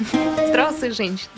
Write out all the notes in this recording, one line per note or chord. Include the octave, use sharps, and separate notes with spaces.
C4 D#4
D#4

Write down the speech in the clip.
Страусы и женщины.